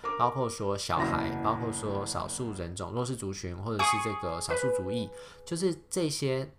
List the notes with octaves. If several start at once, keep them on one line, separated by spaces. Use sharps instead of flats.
A#4 D6
F#1 E2 B2 F#3 E5 A#6
G#4 C#6 D#6
B4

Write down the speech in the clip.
包括说小孩，包括说少数人种、弱势族群，或者是这个少数族裔，就是这些。